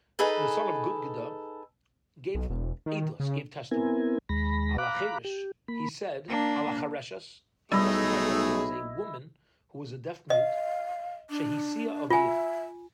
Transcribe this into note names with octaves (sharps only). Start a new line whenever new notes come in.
D#4 G#4 A4 B4
B1
E1
D#3
C#3
B3 C4 E4 A#4 G#5
D#2 G#3 B5 A#6
F5 A#5 B5 D6 F#6
G4
A#3 B5
A#3 D4
B1 G3 A3 D#4 E4 G#4 D#5
D#5 F5
D4
F4 E5 G#5